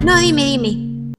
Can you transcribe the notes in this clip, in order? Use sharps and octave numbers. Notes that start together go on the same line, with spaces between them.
C#3 A#3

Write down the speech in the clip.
No, dime, dime.